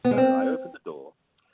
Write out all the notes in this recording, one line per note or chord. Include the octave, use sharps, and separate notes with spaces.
B3
G#3
C4